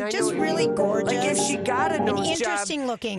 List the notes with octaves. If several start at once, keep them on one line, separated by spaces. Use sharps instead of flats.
D3 F4
A#3
G4
G3
D3 A#4
G3 D5
G3
D3
G3
G3 G#5
G2
G2
G5
G3
G2 G#5
D3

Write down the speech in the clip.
I Just really mean. gorgeous. Like if she got a nose and job, interesting looking.